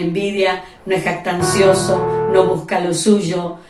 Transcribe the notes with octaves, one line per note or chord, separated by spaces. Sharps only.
D#1 F#4
A4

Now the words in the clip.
envidia, no es jactancioso, no busca lo suyo.